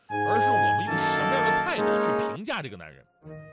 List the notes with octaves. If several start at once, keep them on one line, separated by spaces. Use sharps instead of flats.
G#2 G#5
F#2 D#3 A#3 A4 A5
G#3 A#3 C#4 D#4